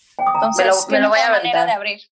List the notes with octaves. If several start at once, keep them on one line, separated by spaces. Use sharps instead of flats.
G5
D#6
A#5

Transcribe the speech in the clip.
Entonces, Me lo- me qué lo voy a manera de abrir.